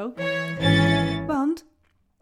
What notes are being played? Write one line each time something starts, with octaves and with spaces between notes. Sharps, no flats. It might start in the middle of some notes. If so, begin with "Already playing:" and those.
E3 C#5
G#1 E3 C#4 A6